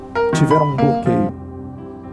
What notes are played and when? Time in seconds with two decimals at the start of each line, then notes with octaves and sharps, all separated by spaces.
0.15 A#4
0.33 D#3
0.51 B5
0.78 A#3
1.06 F3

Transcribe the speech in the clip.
tiveram um bloqueio